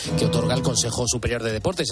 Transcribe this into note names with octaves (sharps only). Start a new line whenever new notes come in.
E2 A#2 D#3 B3 D4 B4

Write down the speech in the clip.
que otorga el Consejo Superior de Deportes.